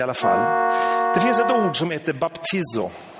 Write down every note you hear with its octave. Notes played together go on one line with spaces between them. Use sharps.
A#3 F#4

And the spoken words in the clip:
alla fall. Det finns ett ord som heter baptizo,